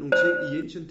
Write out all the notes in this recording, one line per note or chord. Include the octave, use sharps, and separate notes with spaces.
C5